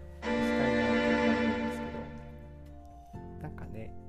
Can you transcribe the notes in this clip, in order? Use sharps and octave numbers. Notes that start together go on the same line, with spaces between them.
A#3 D4 F4 A4 B4